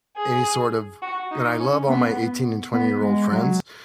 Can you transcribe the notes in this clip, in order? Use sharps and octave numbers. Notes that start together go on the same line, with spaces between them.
G#4
F#4
D#4
C#4
B3
B3
G#3
F#3